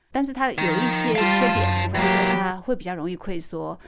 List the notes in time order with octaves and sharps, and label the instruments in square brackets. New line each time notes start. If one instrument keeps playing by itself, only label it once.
[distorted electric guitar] D#3 [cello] F3
[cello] G3 F4 [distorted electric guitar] F5 A5
[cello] F#2
[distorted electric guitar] E3 A#3 [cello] F#3 G4